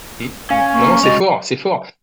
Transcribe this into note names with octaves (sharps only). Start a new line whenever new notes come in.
C#4 F5 G#5
A#3 C#6
C#3 G#3 F#4 D#5 A6 F7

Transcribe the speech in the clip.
Hmm. Hmm. Non, non, c'est fort, c'est fort.